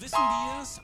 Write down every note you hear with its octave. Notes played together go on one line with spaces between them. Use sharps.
E5 G#5 A#5 C6 D#6